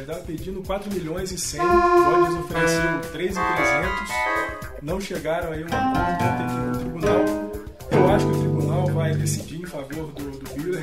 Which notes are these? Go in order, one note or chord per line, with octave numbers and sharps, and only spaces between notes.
F4
E3
E4 F#4 G#4 C5 A5 C6
E4 G#4 C#5 D5 F5 F#5
B5 C6 D#6 F6
D#5 F#5 A5 B5
E4 G#4 C5 C#5 D#5 B5
C4
F3
B2
G#3 D#4
G2 D3 A3 B3 E4